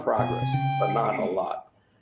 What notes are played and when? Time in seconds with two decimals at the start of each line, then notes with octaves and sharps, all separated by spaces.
0.18 B2 G#5
0.30 B2
0.42 C3
0.53 C#3 G5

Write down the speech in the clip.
progress, but not a lot.